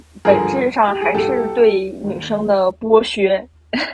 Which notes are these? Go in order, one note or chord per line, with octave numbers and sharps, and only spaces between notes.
G2 D3 F3 G#4 A#4
G4
G#4
C2 B2 G4 A4
D#2 D#3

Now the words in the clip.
本质上还是对女生的剥削。